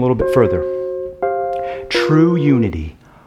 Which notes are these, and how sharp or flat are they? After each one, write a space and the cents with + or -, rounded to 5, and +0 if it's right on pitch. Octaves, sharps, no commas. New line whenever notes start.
F#4 +0 C5 +30
G4 +10 C5 +20 F5 +0
F4 +0 B4 -40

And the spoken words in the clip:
little bit further. True unity